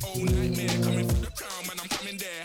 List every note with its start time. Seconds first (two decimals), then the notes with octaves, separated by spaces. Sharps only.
0.15 B2 F3
0.62 A#2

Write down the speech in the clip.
Oh, nightmare, coming for the crown, man, I'm coming there.